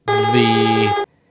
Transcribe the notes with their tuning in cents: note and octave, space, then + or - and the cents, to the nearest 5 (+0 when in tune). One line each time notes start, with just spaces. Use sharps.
G#4 -30